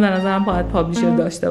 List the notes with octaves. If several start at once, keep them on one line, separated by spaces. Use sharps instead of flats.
A#5
A1
A#3